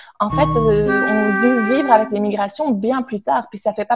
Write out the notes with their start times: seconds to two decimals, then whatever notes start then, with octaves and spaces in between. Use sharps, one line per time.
0.30 B1 D#3 C#6
0.86 C4 G4